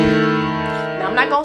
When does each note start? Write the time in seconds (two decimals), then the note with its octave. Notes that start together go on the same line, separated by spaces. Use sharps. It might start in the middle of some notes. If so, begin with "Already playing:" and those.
Already playing: D#3 A3 E4 A4